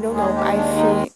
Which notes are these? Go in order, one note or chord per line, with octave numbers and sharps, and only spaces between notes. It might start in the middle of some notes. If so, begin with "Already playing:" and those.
Already playing: D#2 D#3 G#3
G#4
G4
D4
D#4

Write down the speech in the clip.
don't know. I feel